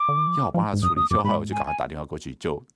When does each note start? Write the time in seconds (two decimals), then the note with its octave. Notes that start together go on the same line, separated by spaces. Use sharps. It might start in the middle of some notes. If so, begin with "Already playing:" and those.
Already playing: D6
0.08 D3
0.17 D#3
0.27 F3
0.54 F3
0.73 G#2
0.83 F#2 D#6
0.96 F#2 D#6
1.11 F#2 D6
1.24 G#2 B5
1.52 G#5
1.66 G#5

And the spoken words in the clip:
要我帮她处理，就后来我就赶快打电话过去就。